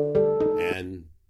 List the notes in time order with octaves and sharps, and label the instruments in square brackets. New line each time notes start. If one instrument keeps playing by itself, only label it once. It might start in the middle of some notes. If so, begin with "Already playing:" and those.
Already playing: [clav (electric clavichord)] D3
[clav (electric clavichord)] G3 [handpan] A4
[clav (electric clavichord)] D#4 [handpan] A4